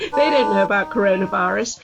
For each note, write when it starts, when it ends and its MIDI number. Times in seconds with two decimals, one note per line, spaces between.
0.13 0.66 62
0.13 0.66 71
0.74 1.54 63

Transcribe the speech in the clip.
they don't know about coronavirus.